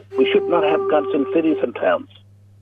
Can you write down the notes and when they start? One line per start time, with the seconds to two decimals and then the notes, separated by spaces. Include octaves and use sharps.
0.12 G4
1.44 G4